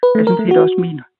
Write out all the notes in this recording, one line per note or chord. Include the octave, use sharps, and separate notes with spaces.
B4
A3
A#4
A3
F#4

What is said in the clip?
er sådan set også min